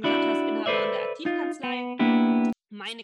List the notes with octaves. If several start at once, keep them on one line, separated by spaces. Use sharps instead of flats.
D4 E4 F#4 D5
A4 B4 C5 D5 E5
D#4 F4
B3
A#3 B3 D4 E4 G4